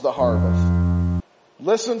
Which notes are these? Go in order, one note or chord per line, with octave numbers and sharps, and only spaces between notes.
F2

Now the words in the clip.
the harvest. Listen